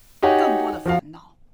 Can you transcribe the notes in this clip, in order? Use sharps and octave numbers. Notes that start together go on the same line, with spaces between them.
D#4 F#4 G4 C#5 F#5 G#5
F3 F#4 F5